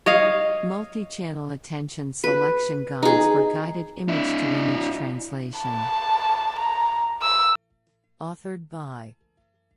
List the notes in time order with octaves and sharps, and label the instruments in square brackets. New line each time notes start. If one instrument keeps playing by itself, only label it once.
[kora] C#5 D#5 F5
[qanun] B4
D#4 G#4
[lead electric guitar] D4 E4
[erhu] A5
A#5
E6